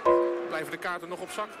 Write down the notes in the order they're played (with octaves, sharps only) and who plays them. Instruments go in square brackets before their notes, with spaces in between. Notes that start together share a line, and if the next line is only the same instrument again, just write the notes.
[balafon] F4 B4 C#5 D#5 B5 C6